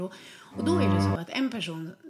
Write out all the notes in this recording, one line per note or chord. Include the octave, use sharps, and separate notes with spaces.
G2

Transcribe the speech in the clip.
Och, och då är det så att en person